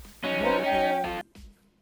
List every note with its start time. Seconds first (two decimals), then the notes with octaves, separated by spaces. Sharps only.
0.24 F#3 C#4 D#4
0.43 B4 C5 A#5
0.64 D#4 G5
1.05 F4 A4